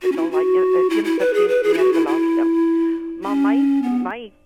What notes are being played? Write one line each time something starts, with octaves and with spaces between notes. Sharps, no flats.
F#4
C#4
E4
F#4
E4
E4
B4
G#4
B4
G#4
E4
F#4
E4
E4
C#4
B3